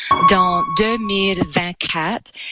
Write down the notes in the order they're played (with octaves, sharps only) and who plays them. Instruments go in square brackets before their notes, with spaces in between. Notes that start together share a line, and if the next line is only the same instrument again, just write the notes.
[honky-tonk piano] C#6